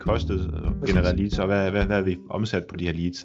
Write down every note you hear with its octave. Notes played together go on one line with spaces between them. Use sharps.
F#1 D#2
D#3 G3
A1 D#2
D3
G3